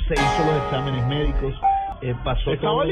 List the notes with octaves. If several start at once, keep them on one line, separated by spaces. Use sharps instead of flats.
F#2 G#3 A#3 G#4 G#5
G5 A5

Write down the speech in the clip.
Se hizo los exámenes médicos. eh, pasó Estaba todo.